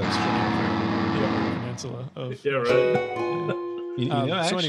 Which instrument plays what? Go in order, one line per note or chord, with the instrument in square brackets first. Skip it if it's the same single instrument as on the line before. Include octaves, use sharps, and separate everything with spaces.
[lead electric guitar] F#2 A2
[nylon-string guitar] C#4 F#4 G#4 B4 D#5
F#5
F4 G#5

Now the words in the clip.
it's fitting for the Upper Peninsula of yeah, right. Yeah, you, you um, know, actually.